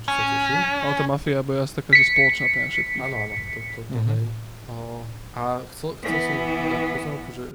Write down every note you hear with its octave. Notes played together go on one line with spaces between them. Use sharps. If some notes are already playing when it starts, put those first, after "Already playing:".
C#4
B6 C#7
E3 B3